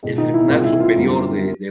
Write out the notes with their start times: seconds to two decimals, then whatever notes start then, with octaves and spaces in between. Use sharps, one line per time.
0.03 C#2 B2 G#3
0.18 D#3 D#4
0.34 E3 E4
0.49 C2 A#2 F3 G#3 C4 F4
0.64 E3 E4
0.80 F3 F4
0.96 F#2 D3 G3 B3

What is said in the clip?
el Tribunal Superior de,